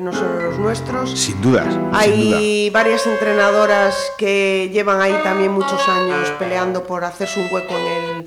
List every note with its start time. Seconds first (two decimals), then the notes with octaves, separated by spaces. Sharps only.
0.11 A3 C4 G#4 F6 F#6
0.40 F1 B6
0.87 C2 C6
1.59 E3 F#3 G3 B3 E4 F4
2.75 C5 C#5 C6
5.09 D#4
5.60 C#4
5.79 C#5
6.09 D3
6.40 A#2
7.21 E5
7.68 B4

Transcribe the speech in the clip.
no solo los nuestros. Sin duda, sin duda. Hay varias entrenadoras que llevan ahí también muchos años peleando por hacerse un hueco en el...